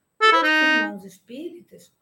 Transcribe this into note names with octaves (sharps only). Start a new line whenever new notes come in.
A4
E4
D#4